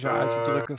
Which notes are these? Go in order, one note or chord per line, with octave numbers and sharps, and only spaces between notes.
A#2